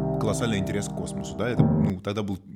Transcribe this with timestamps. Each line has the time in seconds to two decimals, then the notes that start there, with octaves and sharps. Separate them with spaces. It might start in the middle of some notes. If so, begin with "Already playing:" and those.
Already playing: C2 C3 D#3
1.57 F1 D#2 D#3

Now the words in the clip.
колоссальный интерес к космосу, да, это, ну, тогда был